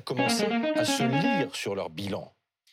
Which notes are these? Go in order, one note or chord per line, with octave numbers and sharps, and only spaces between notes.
C#4
A#3
G#3
A#3
D#4
D#4
C#4
A#3
C#4
C#4